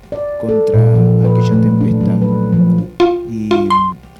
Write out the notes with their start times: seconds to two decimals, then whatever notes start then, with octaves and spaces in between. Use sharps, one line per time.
0.12 D5
0.49 A4
0.74 A#2
0.95 F3
1.25 B4
1.52 A3
1.81 D4
2.01 F#3
2.22 B4
2.53 F3
3.00 F4
3.51 F4
3.70 C6